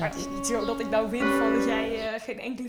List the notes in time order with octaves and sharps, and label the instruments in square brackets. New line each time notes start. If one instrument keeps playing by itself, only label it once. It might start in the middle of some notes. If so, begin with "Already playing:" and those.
[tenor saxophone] C#4
[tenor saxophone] G3 [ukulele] C#4 B4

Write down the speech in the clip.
Maar het is niet zo dat ik nou vind van dat jij eh, geen enkele